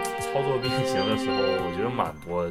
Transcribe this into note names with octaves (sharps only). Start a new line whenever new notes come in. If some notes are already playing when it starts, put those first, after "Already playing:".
Already playing: A#3 G4
C4 G4 F6
G6
F6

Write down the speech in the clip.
操作变形的时候，我觉得蛮多的。